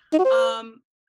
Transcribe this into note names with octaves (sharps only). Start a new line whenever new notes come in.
D#4
F#4
C5